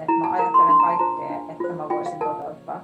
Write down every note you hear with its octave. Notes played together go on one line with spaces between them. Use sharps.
E4 A#5
A5
A#4 A#5
C6
D4 C6
A#5
A5
F4 C5 A#5
D4
F4 C5
F4 G5
F5
A#4 A5